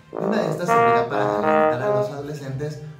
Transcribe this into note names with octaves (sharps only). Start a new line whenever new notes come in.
A1
A#3
G#2
D#3
G#3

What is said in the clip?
y una de estas servirá para alentar a los adolescentes